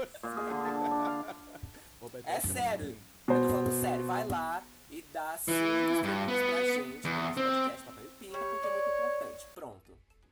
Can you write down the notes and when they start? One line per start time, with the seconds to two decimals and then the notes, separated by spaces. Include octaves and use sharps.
0.23 A#2
0.37 G#4
0.50 D3
0.65 A5
0.91 D4
1.07 F5
2.44 F#2
3.28 B2 C5
5.48 E3
6.03 G2
6.28 B3
7.05 E2
7.37 C4
8.34 G3 C#5
8.63 D5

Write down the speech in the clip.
assim? Obedece É a sério. Eu tô falando sério. Vai lá e dá cinco estrelinhas pra gente, pro nosso podcast Papel e Pinta, porque é muito importante. Pronto.